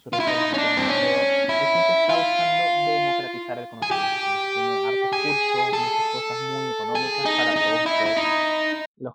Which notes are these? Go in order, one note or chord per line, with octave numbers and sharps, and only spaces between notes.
F4
E4
D#4
C#4
D4
C4
C#4
E4
F4
G#4
G4
G#4
A4
G#4
D#4
D#4
E4
E4
D#4